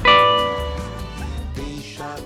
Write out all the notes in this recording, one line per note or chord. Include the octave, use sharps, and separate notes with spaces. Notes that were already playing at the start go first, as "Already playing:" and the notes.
B4 D5